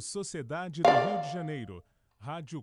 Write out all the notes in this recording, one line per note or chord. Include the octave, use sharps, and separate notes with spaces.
D5 F5